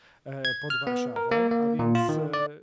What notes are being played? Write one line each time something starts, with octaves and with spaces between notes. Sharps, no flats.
G#6
F6
B3
A#4
A#3
A#3
A#2
F4
D#3
D5